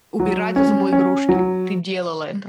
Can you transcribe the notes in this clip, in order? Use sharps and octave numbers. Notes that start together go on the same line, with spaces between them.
F#3
C#4
C#4
F#3